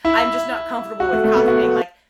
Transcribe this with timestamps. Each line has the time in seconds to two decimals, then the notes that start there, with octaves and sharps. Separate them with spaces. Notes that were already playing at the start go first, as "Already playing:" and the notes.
0.05 E4
1.00 F#4
1.12 A3
1.24 A3
1.35 B3
1.48 F#4